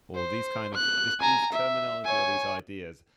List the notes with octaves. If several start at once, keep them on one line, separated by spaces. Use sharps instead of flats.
C5
F#6
G#5 A#5
E5
C#5 G#5